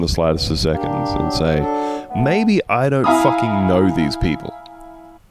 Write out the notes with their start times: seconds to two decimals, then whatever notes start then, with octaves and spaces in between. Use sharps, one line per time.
0.16 C#2
0.74 A#3 D4 G4
1.22 F#3
1.58 D4 A4
2.10 A3 B3
3.04 E4 F5 G#5 A#5 B5 D#6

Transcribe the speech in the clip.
the slightest of seconds and say, maybe I don't fucking know these people.